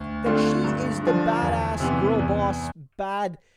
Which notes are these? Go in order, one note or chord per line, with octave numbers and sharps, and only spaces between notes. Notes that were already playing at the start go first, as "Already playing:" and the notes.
Already playing: D2
D3 A3 C4 F4
G2
D3 F3
E2
C3 E3 B3
E2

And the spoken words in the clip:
that she is the badass girl boss, bad,